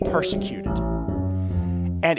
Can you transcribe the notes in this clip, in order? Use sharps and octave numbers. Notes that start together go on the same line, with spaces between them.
F#3
G3
A1
F#2
F2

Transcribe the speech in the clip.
persecuted. And